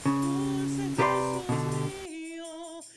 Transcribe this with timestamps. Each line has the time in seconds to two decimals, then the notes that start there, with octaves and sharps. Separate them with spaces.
0.06 C#3
0.98 C3 G4 B4 D5 F5 C6
1.49 B2 D3